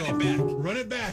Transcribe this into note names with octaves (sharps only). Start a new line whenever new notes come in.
D4
C#3 F#4
D3 G#4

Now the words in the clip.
Run it back. Run it back.